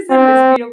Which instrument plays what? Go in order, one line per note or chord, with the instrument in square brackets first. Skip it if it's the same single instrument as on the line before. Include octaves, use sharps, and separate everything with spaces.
[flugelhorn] C4